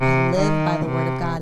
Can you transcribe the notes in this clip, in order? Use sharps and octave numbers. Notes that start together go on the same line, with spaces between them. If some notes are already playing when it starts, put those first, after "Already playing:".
Already playing: C3
D#3
C3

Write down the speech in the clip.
I live by the word of God.